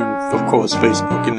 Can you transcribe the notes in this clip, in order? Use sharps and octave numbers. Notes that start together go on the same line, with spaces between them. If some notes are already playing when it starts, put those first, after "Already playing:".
Already playing: C#4
C3 F3 A3 C4 E4
G2 D#3 F#3 A#3 C#4 D4
B2 F#3 B3 D#4 G#4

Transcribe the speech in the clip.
and, of course, Facebook and